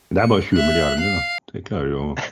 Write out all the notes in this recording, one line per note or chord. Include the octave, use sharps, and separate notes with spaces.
C#7
E5 F#6
F5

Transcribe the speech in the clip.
Det er bare 20 milliarder, da. Det klarer jo